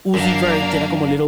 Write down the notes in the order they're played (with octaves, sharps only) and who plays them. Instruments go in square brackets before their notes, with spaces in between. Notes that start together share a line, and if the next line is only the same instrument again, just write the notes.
[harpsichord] F#2 [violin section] A#3 D4 F5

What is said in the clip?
Uzi Vert era como Little